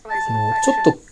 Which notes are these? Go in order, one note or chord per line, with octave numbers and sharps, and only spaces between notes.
A5